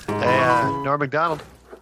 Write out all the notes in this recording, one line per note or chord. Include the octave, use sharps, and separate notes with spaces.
G#2
E3 B5
C#6
E3
B5
C#3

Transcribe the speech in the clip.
uh, Norm Macdonald